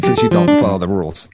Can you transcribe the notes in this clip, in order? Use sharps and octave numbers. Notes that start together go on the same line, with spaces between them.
G4
A4
F3
D4
F#2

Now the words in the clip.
Because you don't follow the rules.